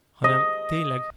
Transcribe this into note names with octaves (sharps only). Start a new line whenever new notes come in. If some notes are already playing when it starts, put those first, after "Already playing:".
D#5